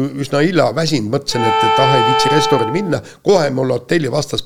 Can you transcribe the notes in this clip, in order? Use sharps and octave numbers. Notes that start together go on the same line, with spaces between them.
A4 G5